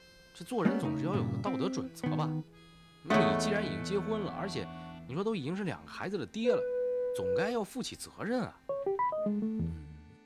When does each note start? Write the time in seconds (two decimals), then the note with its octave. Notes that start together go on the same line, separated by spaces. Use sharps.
0.65 G3 G#3 A#3 B3 C#4
0.82 C#3 A3 D#4
1.13 G2 A#2 C#3
1.47 C4
2.04 D#3 B3
3.10 E2 A3 D#4 C#5 F#5
6.44 B4
8.69 C#5
8.86 G4
8.99 B5
9.12 D#5
9.26 G#3
9.42 A3
9.59 E2